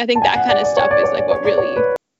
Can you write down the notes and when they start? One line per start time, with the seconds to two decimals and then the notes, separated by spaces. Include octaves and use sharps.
0.16 A5
0.22 G#5
0.36 F#5
0.49 D5
0.63 D5
0.77 C#5
0.91 D5
1.03 C#5
1.17 D5
1.31 C#5
1.45 D5
1.58 C#5
1.76 B4